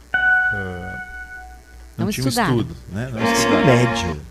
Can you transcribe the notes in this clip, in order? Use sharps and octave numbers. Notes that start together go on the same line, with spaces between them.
F#5
A#3 C#4 F4